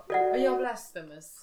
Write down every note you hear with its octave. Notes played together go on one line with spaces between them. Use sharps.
F#4 A4 D5 F#5